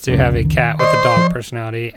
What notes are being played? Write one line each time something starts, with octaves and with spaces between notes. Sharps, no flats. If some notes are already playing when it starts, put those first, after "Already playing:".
C2 F2 C#3
D#3
C5 D5 D#5 C#6
F3